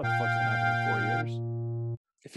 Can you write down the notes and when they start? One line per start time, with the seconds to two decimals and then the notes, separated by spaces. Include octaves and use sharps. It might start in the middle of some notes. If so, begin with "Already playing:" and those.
0.03 A#2 F5 G5